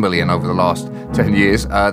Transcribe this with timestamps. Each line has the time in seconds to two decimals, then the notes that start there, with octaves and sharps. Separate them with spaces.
0.11 C#3 E3 F3 G3 A3
0.56 B2 G#3 B3
1.07 D2 D#3 E3 A3 B3
1.44 C2